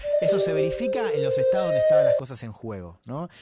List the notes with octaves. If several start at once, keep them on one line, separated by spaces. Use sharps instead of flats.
D5
D#5
D5
G4
C5
A4
A#4
C5
D#5
C5
D5